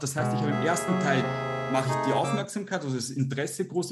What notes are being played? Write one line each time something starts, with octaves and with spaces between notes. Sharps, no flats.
B2 G#3
D#2 G#4 E5
F#3
C3
A3 D#4 G#4
C#3 A#3 D6 E6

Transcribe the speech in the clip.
Das heißt, ich habe im ersten Teil mache ich die Aufmerksamkeit, also das Interesse groß.